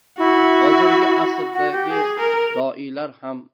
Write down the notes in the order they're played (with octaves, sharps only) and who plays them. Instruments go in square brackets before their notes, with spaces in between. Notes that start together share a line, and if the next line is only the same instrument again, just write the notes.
[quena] E4 [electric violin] F#4
[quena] F#4
G4
[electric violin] G#4
A#4